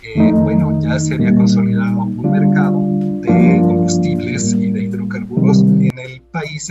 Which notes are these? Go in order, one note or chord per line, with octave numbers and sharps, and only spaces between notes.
F2 D#3 A3 D#4
A#2 G3 A#3 D#4
D3 G3 D4 F4
G2 F3 A#3 D4 F4
A2 G3 A#3
C3 D#3 G3